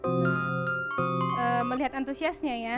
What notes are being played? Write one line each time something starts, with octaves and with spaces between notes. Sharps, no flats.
C3 F3 C4 F#4 C5 D#6
F6
D#6
F6
C#6
C3 F3 C4 F#4 C5 D#6
C6
C#6
D#6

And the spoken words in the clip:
Nah, eh, melihat antusiasnya ya.